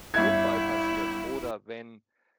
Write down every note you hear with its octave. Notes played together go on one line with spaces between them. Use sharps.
G1 E4 E5 G#6